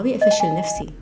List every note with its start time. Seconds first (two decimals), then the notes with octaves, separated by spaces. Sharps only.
0.21 D#5
0.31 A5
0.40 G#5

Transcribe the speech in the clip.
أبي أفشل نفسي.